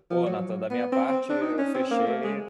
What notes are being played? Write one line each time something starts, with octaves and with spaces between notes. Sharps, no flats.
F3
F#3
B3
C4
C4
D4
D#4
C#4
C4
A#3
A3
G#3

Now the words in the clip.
Pô, Natan, da minha parte eu fechei.